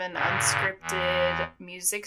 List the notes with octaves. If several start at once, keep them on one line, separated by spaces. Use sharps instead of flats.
G2 A#2 C#3
E2 E3